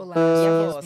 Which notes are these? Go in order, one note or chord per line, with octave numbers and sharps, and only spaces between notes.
E3